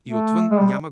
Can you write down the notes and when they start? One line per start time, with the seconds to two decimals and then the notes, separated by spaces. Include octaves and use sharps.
0.09 A3
0.51 G#3
0.59 G3